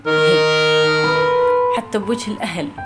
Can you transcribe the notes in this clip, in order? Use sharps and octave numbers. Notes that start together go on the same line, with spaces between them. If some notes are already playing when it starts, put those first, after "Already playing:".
D#3 A#4
B4